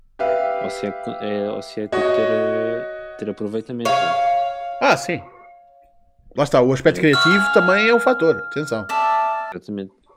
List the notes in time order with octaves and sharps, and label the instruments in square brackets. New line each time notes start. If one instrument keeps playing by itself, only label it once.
[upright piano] G4 B4 E5 F5
[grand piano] F#4 C#5 D#5
[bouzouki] C#5 F5
[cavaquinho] E5 F#5 C#6 [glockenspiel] F6
[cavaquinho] F5 G#5
D5 E5 A5